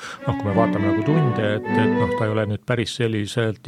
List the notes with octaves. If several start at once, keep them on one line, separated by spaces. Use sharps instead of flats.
C#4
E2 D3 F#3 D4
E4
G2 D3 G3 B3 F#4
A2 G3 B3 A4
B4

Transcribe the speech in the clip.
noh, kui me vaatame nagu tunde, et, et noh, ta ei ole nüüd päris selliselt